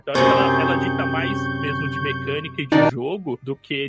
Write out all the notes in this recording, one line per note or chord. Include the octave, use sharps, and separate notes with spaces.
F#2 C3 G#4 C#6 G6
D#3 D4 D#4 D5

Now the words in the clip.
Então acho que ela, ela dita mais mesmo de mecânica e de jogo do que